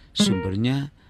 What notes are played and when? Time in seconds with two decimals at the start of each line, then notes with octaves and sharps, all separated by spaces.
0.20 G#3
0.26 G3
0.32 A#4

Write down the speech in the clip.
sumbernya,